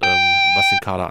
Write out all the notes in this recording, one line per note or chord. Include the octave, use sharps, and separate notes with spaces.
G5